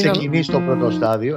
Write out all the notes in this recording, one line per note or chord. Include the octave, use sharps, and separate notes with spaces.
D#3
C#3
F3
D#4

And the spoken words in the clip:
Θα ξεκινήσει το πρώτο στάδιο.